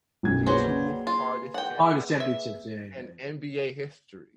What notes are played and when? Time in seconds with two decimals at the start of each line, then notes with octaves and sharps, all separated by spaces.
0.23 B1 F#2 G#6
0.47 F#3 G3 A#3 G#4 B4 C5
1.07 F4
1.54 F#5 G5
2.20 E5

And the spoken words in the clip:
the two hardest Hardest championships championships, yeah, yeah, in NBA history.